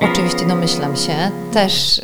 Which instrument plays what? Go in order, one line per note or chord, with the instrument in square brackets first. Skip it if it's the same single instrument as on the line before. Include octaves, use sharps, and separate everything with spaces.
[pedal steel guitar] C#3 F3 B3 A#4